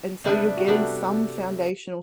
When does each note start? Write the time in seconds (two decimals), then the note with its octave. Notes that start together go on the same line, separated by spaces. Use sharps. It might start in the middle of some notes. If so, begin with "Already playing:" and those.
0.24 C3 G3 B3 D4 D5
0.35 E5
0.46 D5
0.57 F#4
0.67 C3 G3 B3 D4 G4
0.81 A4